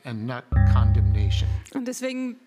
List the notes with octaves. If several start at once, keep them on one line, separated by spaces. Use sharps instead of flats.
C#2 G2